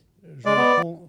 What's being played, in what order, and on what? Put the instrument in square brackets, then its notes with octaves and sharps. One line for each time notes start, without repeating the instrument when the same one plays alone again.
[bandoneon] G#3 [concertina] D5
[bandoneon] B3